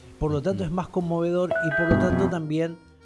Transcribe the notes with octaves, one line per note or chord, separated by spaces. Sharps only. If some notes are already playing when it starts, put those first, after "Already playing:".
E5 F#6
G#4 E5 G6
G2 B2
F2 B2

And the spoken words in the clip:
Por lo tanto es más conmovedor y por lo tanto también